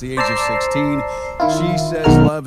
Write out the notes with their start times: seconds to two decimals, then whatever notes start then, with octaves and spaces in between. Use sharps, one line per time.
0.17 C5 D5 A5 A#5 E6 C7
1.40 D#3 E4 F4
2.04 B1 D#3 G#3 F#4 A#4 F6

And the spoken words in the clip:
the age of 16. She says love